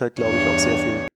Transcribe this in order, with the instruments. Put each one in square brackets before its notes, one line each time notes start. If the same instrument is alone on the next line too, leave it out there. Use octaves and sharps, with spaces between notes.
[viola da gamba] E2 G2 C#5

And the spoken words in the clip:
halt, glaube ich, auch sehr viel,